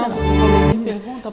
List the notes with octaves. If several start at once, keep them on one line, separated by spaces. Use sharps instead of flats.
D2 D3 G3 A4